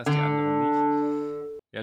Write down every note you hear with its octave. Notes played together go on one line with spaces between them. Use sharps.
D3 D4